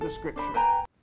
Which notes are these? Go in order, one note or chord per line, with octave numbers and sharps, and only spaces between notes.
A4
D4 C5 B5
B4 G5 G#5 A#5